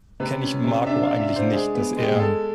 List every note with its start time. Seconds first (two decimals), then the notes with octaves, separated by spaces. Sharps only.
0.20 C3 B4
0.42 C#4
0.64 C3
0.86 D4 E5
1.03 F5
1.08 D4
1.20 E5
1.31 D4
1.36 C5
1.53 G#3 G#4
1.75 B3
1.97 G#3 G4
2.10 G#4
2.19 G#3 A4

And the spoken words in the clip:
kenne ich Marco eigentlich nicht, dass er, mhm.